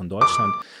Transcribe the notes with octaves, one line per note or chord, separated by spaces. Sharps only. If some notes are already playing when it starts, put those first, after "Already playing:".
D6